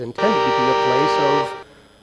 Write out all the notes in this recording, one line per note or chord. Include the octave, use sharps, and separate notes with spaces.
G4 A#4 D5